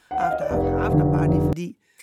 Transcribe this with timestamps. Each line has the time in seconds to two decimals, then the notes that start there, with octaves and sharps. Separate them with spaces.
0.11 F#5
0.20 F5
0.30 D#5
0.41 D5
0.50 F1 B4
0.87 F2 D3
1.26 F1